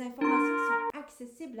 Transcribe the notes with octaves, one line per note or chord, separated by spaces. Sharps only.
D4 A#4 C6